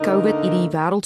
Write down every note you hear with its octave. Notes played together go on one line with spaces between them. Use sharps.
D3 A3 A#3 D#4 A#4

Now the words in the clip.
COVID het die wêreld